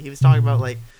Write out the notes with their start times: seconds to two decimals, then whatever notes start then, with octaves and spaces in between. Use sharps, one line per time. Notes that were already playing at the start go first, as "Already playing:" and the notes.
0.21 C3
0.32 A#2